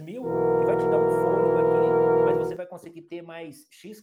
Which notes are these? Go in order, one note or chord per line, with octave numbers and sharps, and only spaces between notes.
B1 E3 A#3 F#4 A#4